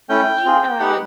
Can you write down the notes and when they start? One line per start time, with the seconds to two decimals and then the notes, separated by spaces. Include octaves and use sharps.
0.09 A3 C#4 E4 G5
0.45 C4 F4 G#4
0.80 B3 D#4 G4 F#5